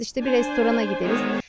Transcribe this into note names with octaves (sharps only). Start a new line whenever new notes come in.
D4 C5 G#5
D#3 G#3 B3 C5 C#5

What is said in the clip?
İşte bir restorana gideriz,